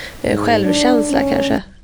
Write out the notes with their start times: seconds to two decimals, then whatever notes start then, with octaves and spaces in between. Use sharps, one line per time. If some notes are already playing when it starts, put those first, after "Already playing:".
0.25 G#2
0.65 D4
1.10 C#4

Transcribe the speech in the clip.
eh, självkänsla kanske